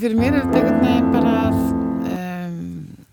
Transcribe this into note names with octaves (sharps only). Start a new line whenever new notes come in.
F2
E3 A3 D4
F2
E3 A3 D4
F2